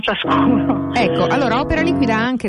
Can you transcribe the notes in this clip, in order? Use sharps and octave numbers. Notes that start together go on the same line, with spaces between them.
F#2 C#3 E3 D#4
F#2 C#3 E3 B3
F#2 C#3 F#3